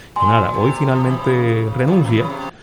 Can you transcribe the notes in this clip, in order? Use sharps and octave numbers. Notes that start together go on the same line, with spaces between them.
A#2 G#5 C6
C3
F3
E3
C#3
A#2
C3
C#3
E3
C#3
C3